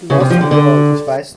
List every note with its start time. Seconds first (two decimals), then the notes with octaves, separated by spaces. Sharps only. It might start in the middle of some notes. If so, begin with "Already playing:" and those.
0.10 C#3
0.20 C3
0.30 F3
0.41 D3
0.51 D3